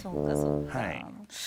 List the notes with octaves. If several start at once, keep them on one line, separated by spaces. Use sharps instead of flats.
D2